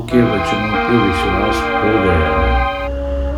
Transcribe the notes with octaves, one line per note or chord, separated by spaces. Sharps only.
E3 G5 C6 D#6
A#3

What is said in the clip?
के वचनों पे विश्वास हो गया,